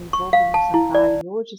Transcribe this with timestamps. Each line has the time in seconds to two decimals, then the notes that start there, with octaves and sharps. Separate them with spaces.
0.13 C#6
0.33 F5
0.54 A5
0.74 E4
0.95 D5